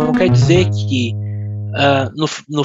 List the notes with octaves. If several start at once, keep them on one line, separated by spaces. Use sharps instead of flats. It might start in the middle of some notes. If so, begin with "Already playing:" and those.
B3
B3
B2
C#3
G#2